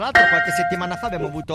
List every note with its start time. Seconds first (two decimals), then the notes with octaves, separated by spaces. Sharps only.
0.15 F5 G6 A#6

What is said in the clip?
l'altro, qualche settimana fa abbiamo avuto